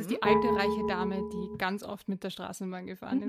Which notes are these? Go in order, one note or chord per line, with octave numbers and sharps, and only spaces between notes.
D#2 A3 G#4 B5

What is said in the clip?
ist die alte reiche Dame, die ganz oft mit der Straßenbahn gefahren mhm.